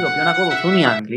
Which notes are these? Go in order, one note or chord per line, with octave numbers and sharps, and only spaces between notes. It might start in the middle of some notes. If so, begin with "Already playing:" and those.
Already playing: F#5
E5